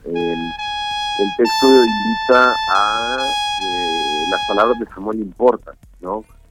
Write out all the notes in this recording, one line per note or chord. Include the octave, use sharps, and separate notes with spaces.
G#5
G#5
A5
A5
A5
G#5
G#5
G#5